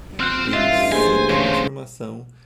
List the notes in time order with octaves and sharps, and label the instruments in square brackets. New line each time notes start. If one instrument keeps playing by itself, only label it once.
[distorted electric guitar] C4 C5 [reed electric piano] C6 F6 F#6
[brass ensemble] A1 G2 [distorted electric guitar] F4 [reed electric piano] D#5 E5
[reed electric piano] A#3 G#4 [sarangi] C5 [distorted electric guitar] G#5
[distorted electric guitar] C#3 A3 [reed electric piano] C#5